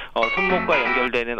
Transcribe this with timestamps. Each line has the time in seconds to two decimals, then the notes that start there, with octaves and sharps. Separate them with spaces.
0.23 C#5
0.37 G4
0.49 F2 F#3 A3 C#4
0.72 F4 F#4 G#4 A#4 B4
0.85 A#3 E4 F#4 G4